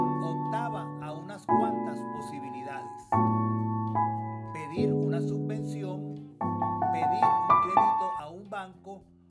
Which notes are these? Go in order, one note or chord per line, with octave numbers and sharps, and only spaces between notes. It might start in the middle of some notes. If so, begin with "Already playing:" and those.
Already playing: D3 F#3 B3 F4 A5 C#6
B2 A3 D4 F4 G#5 B5
A2 F#3 B3 D4 F4 A5 C#6
G#5 B5
D3 G#3 B3
G#2 F3 B3 A5 C#6
A5 C#6
F#5 A5
F#5 A5
A5 C#6
B5 D6
A5 C#6